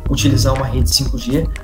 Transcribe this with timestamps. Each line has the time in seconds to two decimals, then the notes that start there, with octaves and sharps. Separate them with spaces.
0.19 G#2
0.37 D1
0.58 G#1
0.73 D#2